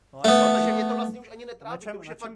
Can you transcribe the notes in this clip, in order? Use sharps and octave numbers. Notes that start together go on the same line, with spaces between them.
A3 B3